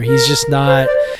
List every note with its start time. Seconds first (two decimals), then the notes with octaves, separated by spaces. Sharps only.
0.06 A#4
0.66 C5
0.86 D5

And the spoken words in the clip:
He's just not.